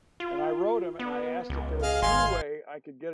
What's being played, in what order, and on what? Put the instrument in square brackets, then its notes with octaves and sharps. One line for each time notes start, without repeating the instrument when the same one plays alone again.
[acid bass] F4
B3
C#2
[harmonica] G#4 D#5 F5
[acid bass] G#1 [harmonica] F5 G#5 C6